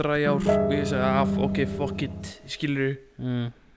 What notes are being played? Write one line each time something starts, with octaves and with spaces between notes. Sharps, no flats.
F3 G3
E2 G2 D3 G#4 D#5 E5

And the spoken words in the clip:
dræja ár og ég segi af ok fuck it skilur mm.